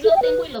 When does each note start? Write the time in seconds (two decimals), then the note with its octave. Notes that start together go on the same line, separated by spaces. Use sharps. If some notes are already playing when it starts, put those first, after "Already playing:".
0.04 A4
0.10 E5
0.16 G5
0.22 B4